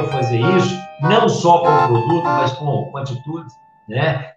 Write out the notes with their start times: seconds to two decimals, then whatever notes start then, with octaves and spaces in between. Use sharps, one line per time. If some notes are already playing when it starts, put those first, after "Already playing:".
Already playing: D#5
0.11 G5
0.41 C#4 F#4 A#4
1.02 D#4 F#4 B4
1.64 C4 F4 A4 G#5
1.79 A5
1.95 A5
2.10 A5
2.25 D4 F4 A5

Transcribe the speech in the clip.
a fazer isso, não só com o produto, mas com, com atitudes. Né?